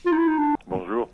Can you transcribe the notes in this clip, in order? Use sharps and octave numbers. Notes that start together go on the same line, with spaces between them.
F4
D#4
E4
D#4
D4